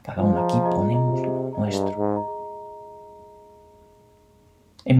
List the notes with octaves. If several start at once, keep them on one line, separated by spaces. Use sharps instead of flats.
F3 F4
G#4 D#5 A#5
F4
G#4 D#5 A#5
F4
G#4 D#5 A#5
C3 F4
G#4 D#5 A#5
G#4
D#5 A#5
G2 G#4
D#5 A#5
G#2 G#4
D#5 A#5
G#4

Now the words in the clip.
cada uno aquí ponemos lo nuestro. En